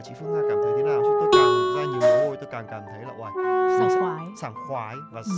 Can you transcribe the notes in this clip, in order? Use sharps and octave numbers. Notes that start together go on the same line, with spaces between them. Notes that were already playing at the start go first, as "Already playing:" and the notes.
G#4
F#4
D#5
F#4